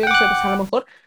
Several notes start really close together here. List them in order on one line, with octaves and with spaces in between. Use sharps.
G5 F#5 D6 F#6